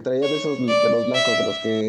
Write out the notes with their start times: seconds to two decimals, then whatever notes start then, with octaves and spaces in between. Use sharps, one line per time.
0.23 C#5
0.68 D5
1.15 E5